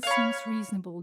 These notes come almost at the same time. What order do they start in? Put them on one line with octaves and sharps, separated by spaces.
F5 C#5 B5